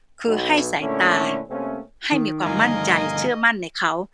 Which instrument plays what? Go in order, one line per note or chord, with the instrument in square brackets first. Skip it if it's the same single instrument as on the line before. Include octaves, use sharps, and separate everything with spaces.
[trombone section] B1 B2
A#2 D3 A3 C#4 D4 E4
C3 A3 A#3 C4 C#4
[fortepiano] D#3
[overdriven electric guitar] D2 G2 [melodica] A#4 F5 G#5 [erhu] D#5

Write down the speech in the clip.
คือให้สายตาให้มีความมั่นใจเชื่อมั่นในเขา